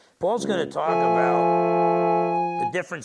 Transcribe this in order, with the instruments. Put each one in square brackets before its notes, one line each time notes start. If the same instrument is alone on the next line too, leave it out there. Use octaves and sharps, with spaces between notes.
[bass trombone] C#2
[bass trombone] F3 [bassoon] A3 [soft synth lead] G#5